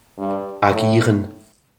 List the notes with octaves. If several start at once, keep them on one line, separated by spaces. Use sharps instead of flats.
G2
A2